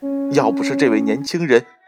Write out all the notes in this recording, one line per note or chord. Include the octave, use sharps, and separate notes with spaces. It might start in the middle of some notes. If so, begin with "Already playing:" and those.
C#4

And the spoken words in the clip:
要不是这位年轻人，